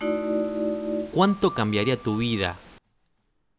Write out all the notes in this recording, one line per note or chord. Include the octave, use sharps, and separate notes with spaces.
A3 D#4 E4 F#4 D5
D6